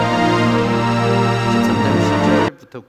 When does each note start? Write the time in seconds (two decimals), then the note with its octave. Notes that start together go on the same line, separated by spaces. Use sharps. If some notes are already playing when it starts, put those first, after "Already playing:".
Already playing: A#2 F3 A#3 D#4 F5 A#5 C6
0.10 D#6
0.38 A#2 G3 A#3 E6
0.67 A#5
0.97 A#5
1.53 G#2 F3 A3 D4
2.10 B5